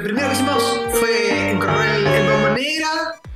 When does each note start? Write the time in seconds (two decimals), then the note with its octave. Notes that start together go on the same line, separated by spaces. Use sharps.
0.17 G2 G4
0.55 A#3
0.92 A#3 A#4
1.31 G2
1.68 D2 A#4
2.06 D2 C#5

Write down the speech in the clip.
primero que hicimos fue incorporar el, el bombo negra.